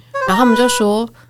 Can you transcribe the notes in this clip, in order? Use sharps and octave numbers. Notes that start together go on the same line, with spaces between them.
C#5
C5
G4
A#5
B4